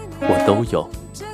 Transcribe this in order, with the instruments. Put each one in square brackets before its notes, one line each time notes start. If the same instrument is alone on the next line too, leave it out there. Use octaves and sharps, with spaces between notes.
[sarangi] C#4 [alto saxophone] D#4